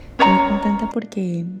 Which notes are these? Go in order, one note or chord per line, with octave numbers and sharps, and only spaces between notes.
C#4 C#5 D5 A#5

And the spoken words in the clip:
muy contenta porque